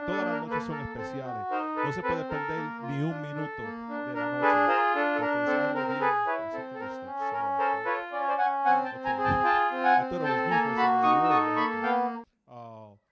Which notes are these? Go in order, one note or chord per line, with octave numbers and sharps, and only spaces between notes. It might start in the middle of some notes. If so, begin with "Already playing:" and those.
Already playing: D4
A4
A#3
A#4
A#3
A4 B4
A4 A#4
C4 A4
F#4
D#4 A#4 C5
A4 B4
C4 A4 B4
A4 A#4
A#3
F4
D4
A4
A#3
D4
D4 A#4
G#4 A4 B4
F4 A#4 C5
D4 A4
A4
D4 A#4
C4 A4
C4 A#4
A#4
G#4 A4 B4
E4 B4 C#5
C4 A4
A4
C4 A#4
C#4
A4
C#4 A#4
A4 A#4 C5
F4 B4 C#5
C#4 D5
C#5
C5 D5
C#4 F#5 G#5
C4 F#5 G#5
G5 A5
C4
G#5 A#5
G#4
G5 A5
F4 G5 A5
C4
F#5 G#5
C4
A4 G5 A5
A#3 G#5 A#5
F#4 A5 B5
D#4 C#6 D#6
E6
A4 C#6 D#6
A#3 B5 C#6
B3 F5 G5